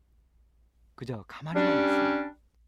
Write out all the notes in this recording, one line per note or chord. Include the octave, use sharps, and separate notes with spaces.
G3 C#4 D4